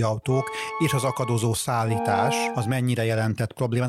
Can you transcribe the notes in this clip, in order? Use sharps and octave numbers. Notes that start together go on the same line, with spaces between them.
A4 C#6
A#3 G5 G#5